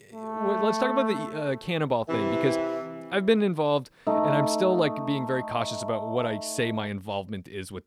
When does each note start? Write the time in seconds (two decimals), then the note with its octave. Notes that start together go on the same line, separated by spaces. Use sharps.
0.13 A3
2.09 C3 E3
4.07 A3 D#4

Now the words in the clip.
let's talk about the uh, cannonball thing because I've been involved and I'm still like being very cautious about what I say my involvement is with